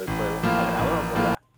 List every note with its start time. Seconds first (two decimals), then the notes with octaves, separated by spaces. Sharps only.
0.07 A1
0.43 A2 F3 A#3 F4
0.79 A1
1.15 A2 F3 A#3 F4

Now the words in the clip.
de fuego, agravado por la